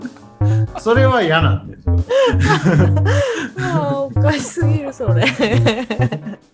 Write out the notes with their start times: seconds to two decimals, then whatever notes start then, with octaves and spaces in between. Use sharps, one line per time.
0.41 G#2
0.51 A2
0.96 G#2
1.41 G2
1.87 F2
2.33 F#2
2.79 G2
4.16 G#2
4.62 A2
5.08 A#2
5.53 A#2
5.99 B2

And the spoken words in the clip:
それは嫌なんですよ。おかしすぎるそれ。